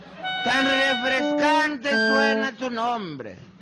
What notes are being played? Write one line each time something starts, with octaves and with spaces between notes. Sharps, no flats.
F#5
D4
A3 G6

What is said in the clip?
Tan refrescante suena tu nombre.